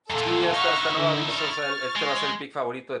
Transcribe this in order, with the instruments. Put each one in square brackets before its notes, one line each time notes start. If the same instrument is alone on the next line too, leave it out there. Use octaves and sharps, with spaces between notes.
[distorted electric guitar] E2 A#2 [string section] A4 F5
[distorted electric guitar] D#4 E4 [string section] F#5 C#6 F6
[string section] D3
C#6 F6 A6
[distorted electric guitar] G#3